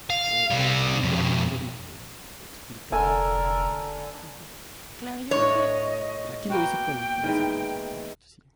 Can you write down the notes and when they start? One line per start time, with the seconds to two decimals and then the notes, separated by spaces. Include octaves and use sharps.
0.10 F5
0.50 C3 G3
1.03 F2 B2
2.92 F1 D3 A4 A#4 G#5
5.31 A2 D4 C#5 D#5
6.50 A#3 B3 F#4 G5
7.24 D#3 E3 G#3